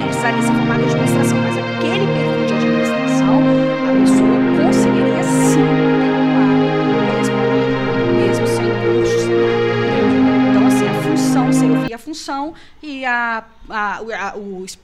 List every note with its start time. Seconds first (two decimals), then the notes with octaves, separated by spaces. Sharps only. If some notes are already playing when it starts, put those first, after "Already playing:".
Already playing: C3 D#3 A#3 A#4
0.92 A#2 A#3 C5
1.41 C5
1.90 D#3 A#3
2.40 D#5
2.90 D#3 C4 C5
3.88 C3 F3 G#3 C4
4.37 A#4
4.88 D#3 C4
5.36 G#4
5.87 D#3 C4
6.85 C3 G#3 C4 A#4
7.34 A#4
7.83 A#2 F3 G#3 A#4
8.33 A#4
8.83 A#2 F3 A#3 A#4
9.32 G#4
9.81 C3 G#3 C4
10.81 D#3 C4
11.30 C5